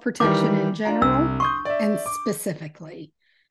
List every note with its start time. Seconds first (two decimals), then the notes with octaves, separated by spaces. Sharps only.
0.20 D#3 E3 G3 D6
0.85 D4 F4 A#5
1.01 C2 D4 E6
1.40 C6 C#6 D#6 G6
1.65 D5 E5
2.06 D6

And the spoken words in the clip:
protection in general and specifically